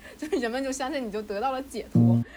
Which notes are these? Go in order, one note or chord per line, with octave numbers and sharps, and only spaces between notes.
A#2